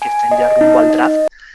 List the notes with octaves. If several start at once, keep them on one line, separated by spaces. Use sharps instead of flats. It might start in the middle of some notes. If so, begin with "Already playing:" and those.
G#5
D#5
D#4
D#5